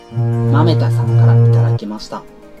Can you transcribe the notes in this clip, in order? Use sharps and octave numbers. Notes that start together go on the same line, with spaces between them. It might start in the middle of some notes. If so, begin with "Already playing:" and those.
A#2
A#2